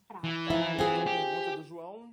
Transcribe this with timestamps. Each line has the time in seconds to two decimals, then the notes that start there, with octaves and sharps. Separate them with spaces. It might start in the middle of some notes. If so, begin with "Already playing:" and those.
0.24 E3
0.50 F3 D#4 E4
0.79 C4 F4 G#4
1.06 G4